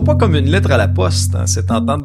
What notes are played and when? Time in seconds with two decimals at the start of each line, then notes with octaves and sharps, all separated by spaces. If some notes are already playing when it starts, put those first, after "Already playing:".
0.01 F#2 C#3 B3
1.71 A#3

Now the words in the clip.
pas comme une lettre à la poste, hein, cette entente